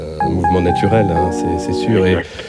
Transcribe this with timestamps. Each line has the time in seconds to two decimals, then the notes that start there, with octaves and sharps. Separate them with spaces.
0.20 E2 C3 E3 G3 G#5
0.44 G#5
0.69 G5
1.16 F#3 A#3 D4 F#4 A#4 G#5